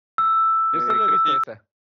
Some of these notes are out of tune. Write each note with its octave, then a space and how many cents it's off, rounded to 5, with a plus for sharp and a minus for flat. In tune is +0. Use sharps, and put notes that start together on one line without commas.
E6 +5
E6 +5